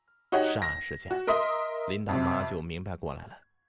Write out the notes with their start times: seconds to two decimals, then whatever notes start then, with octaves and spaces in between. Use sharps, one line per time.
0.32 D#4 F#4 G4 C#5 D#5 F#5
0.62 A#6
1.11 F#4
1.27 A#4 D#5 E5 C6 D#6
2.09 F2 C3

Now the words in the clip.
霎时间，林大妈就明白过来了，